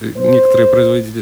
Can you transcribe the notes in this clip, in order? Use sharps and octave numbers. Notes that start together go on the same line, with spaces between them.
C5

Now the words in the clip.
некоторые производители